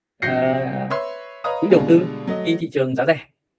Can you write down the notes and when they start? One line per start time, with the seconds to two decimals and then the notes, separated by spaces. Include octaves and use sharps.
0.22 A#1 F#4 G6 A#6 C7 C#7
0.90 B4 C#5 E5 C6
1.44 B4 C#5 D#5 F5 A#5 D#6
1.70 B2 D3 G3 G#3 F4 G#4
2.27 F#3 A3 D#5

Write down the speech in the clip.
uh, quỹ đầu tư khi thị trường giá rẻ.